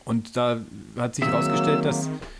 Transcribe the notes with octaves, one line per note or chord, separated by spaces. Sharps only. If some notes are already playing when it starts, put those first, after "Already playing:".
D#3 F#3 A#3 C4 G#4 E5 E6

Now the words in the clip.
Und da hat sich herausgestellt, dass,